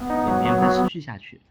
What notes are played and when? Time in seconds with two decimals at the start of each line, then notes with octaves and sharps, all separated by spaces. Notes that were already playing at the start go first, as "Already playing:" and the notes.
Already playing: B3
0.10 D#4
0.27 F#3
0.45 F#3
0.62 F#3